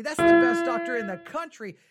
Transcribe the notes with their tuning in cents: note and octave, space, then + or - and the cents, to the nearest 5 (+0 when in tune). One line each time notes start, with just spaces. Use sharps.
E4 +45